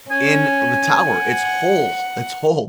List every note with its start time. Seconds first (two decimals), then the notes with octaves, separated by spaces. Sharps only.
0.11 C#4 G#5
1.11 F#5